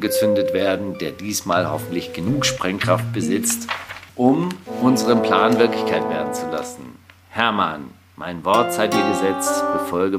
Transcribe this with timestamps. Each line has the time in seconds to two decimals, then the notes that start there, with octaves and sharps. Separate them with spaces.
0.03 C5
0.94 D6
1.55 A2
1.74 B3
2.27 C3
2.84 A#2
3.22 A#3
4.68 A2 A3 B3
8.54 F3 F5
8.92 C#4 G4
9.46 D4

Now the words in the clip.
gezündet werden, der diesmal hoffentlich genug Sprengkraft besitzt, um unseren Plan Wirklichkeit werden zu lassen. Hermann, mein Wort sei dir Gesetz, befolge